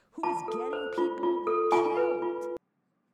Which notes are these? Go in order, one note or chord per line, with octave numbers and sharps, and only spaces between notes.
F4 A5
A4
C5
F4
F4
A4
F4 G#5
B4
F4